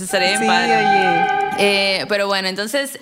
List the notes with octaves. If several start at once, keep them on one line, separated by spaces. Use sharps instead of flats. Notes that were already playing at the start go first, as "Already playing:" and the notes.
G#4 G5